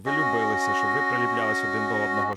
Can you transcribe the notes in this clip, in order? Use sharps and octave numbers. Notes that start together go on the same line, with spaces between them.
C#4 F#4 D#5